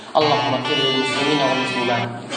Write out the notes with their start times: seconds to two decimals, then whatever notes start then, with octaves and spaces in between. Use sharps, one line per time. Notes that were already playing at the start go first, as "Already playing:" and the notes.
0.21 B2
0.65 D4
1.16 G3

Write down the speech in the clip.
Allahumma fir lil muslimina wal muslimat